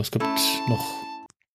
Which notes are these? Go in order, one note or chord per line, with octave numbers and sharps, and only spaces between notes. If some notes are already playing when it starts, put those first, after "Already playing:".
A3 C#4 E4 A5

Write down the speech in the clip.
es gibt noch